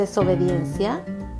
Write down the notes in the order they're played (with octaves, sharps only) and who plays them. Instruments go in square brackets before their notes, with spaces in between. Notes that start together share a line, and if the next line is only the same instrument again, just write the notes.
[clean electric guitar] C#3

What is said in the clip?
desobediencia?